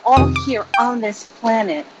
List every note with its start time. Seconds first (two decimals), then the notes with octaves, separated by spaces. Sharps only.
0.17 F2 C3 D#3 D#6
0.36 D6
0.74 G5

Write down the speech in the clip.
all here on this planet